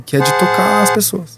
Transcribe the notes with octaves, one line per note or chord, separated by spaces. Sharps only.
G#4 C5 F#5 A5